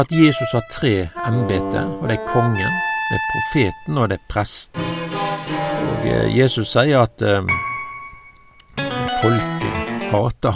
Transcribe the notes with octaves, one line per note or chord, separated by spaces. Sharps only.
E5
F4
G2
A3
F4
A5
B2 E3 D#4
B2 D#3 G3
F2 A#2 D3
C#6 C#7
C#4
B3
F#5
E5
E3
A2
A3
A#2
G3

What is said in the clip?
at Jesus har tre embeter, og det er kongen, det er profeten, og det er presten. Og eh, Jesus sier at eh, folket hater